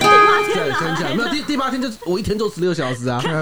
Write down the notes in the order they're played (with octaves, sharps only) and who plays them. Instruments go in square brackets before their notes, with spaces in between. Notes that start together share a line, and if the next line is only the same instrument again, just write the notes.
[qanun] G#4 G5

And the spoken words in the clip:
第八天卷起来，没有第第八天就是我一天做十六小时啊！